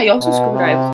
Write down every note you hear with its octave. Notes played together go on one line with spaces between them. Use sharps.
B2
C3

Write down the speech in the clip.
You also scuba dived.